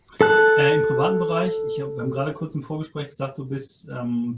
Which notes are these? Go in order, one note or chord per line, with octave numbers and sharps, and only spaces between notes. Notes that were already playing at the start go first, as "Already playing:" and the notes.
A4 A5 F#6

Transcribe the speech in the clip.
Im privaten Bereich, ich hab, wir haben gerade kurz im Vorgespräch gesagt, du bist ähm,